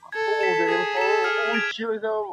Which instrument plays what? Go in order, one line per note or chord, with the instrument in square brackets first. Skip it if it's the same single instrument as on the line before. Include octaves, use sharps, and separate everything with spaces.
[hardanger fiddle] A4 [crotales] G#6
[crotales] B6 E7
[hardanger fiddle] G#4 [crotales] G#6
[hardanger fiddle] A4 [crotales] B6 E7
[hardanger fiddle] G#4 [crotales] F6
[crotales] G#6 D7 F7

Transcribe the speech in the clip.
como o Danilo falou, o Steelers é, é